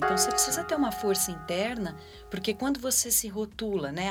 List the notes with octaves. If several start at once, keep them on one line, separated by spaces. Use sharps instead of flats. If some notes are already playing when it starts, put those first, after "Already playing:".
F#4 G#4 F5 F#5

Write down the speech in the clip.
Então você precisa ter uma força interna, porque quando você se rotula, né?